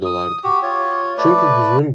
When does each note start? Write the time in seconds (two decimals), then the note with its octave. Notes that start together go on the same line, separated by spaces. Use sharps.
0.05 D#6
0.44 F#4 G4
0.63 F4 C#5
1.18 A3 B4 D5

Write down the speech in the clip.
dolardı. Çünkü hüznüm